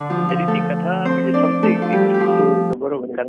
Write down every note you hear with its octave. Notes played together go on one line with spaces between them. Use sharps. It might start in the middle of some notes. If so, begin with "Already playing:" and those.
Already playing: D3 D4
F3 F4
F3 F4
A3 A4
C4 C5
D4 D5
A3 A4
F4
G3 G4
G4
F3 F4